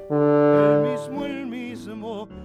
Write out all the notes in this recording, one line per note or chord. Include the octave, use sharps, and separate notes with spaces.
D3